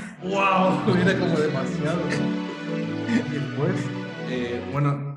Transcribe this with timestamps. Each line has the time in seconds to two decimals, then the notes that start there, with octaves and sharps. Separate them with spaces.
0.13 D3 B3 E4
0.43 F#3 B3 D4 B4
0.73 E2 B2 A3 E4 A4
1.03 F#3 B3 D4 F#4
1.32 F#3 B3 F#4 B4
1.62 E2 E3 D4 A4
1.92 F#3 A3 D4 F#4 B4
2.21 F#3 D4 B4
2.51 E3 A3 D4 B4
2.81 A2 E3 B3 D4 B4
3.10 B2 B3 E4 B4
3.40 B2 B3 D4
3.69 F#3 D4 B4
3.99 E3 A3 F#4 B4
4.29 F#2 F#3 B3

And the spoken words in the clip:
¡Wow! Era como demasiado. Y después, eh, bueno,